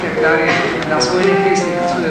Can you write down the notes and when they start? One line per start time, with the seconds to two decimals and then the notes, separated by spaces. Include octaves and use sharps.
0.16 D#2
0.47 F3
0.71 B2
0.96 B2
1.22 G4
1.60 F3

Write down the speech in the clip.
que aclare las ONGs y el caso de